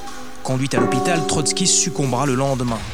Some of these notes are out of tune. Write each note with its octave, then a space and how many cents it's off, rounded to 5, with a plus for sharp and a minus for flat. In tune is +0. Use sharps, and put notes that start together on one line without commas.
G3 +5 C#4 +45 F#4 +0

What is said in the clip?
Conduit à l'hôpital, Trotsky succombera le lendemain.